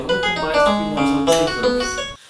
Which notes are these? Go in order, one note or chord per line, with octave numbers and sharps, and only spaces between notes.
B4
G#4
D#4
D4
G#3
C#3
E3
F#4
B3
F#4
C#5